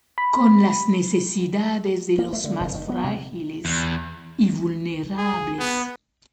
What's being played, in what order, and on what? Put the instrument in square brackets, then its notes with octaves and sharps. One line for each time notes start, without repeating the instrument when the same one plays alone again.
[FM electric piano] B5
[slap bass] A#3
A3
D3
F1
D#3
B3
C3
[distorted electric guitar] E2
[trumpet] G#4
B3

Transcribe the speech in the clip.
con las necesidades de los más frágiles y vulnerables